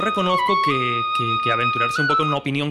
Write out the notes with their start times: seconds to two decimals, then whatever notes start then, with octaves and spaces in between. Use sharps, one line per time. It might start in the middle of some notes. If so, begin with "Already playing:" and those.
Already playing: D#6
0.29 C#6
0.38 B5
0.48 C#6
0.70 D#6
1.95 F#6
2.09 E6
2.20 D#6